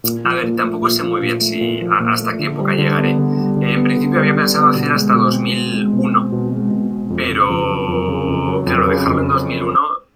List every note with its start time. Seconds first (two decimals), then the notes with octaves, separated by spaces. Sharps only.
0.04 A#2
0.25 F3
0.43 A#2
0.64 A3
0.82 A#2
1.02 F3
1.22 A#2
1.41 A3
1.61 A#2
1.81 F3
2.00 A#2
2.20 A3
2.39 D3
2.59 G3
2.78 D3
2.99 B3
3.19 D3
3.37 G3
3.57 D3
3.77 B3
3.97 D3
4.16 G3
4.35 D3
4.55 B3
4.75 B2
4.95 G#3
5.14 B2
5.33 C4
5.53 B2
5.74 G#3
5.93 B2
6.12 C4
6.32 B2
6.52 G#3
6.71 B2
6.90 C4
7.10 F2
7.31 C#3
7.50 F2
7.69 F#3
7.88 F2
8.08 C#3
8.28 F2
8.48 F#3
8.67 F2
8.87 C#3
9.06 F2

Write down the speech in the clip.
A ver, tampoco sé muy bien si hasta qué época llegaré. Eh, En principio había pensado hacer hasta 2001, pero claro, dejarlo en 2001,